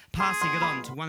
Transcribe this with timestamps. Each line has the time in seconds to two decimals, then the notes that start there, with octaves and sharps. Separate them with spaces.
0.19 G#4 C6
0.41 C6
0.62 B5